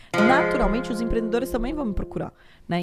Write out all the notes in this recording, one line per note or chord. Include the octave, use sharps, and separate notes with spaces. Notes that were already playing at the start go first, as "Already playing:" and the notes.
F3 G#3